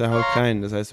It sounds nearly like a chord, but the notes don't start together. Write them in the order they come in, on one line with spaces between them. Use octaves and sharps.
F5 C#5 C6 A#5